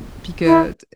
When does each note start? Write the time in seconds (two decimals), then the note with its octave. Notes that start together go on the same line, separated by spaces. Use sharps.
0.45 E4